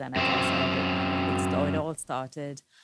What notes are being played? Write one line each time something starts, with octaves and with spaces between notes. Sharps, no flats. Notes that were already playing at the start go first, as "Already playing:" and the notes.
F#2 C4